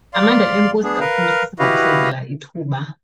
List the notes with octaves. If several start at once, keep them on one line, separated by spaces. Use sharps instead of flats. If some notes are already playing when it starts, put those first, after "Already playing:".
D5 F5 C6
B3 D4 G#4
A#4 B4 F5
E4 F#4 G4 B4 D#5 F5